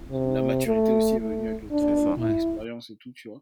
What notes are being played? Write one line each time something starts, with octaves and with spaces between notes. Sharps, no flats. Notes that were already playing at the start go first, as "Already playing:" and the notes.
C3
A3
A3
D4
E4